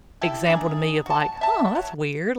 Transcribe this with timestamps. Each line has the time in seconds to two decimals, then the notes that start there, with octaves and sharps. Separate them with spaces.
0.21 E4 G4 A4
0.46 D4 D#4 G#4
1.06 F#4 A5
1.41 E5 A5
1.75 F#3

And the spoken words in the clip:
example to me of like, huh, that's weird.